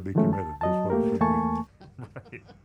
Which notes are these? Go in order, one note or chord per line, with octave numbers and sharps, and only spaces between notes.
D#3 F3 F#3 G#3 A3 C#4
A5
F#3 D#5 A5
A3 A#3 G4 A#4
E2 A3 A#3 G#5 A5 C#6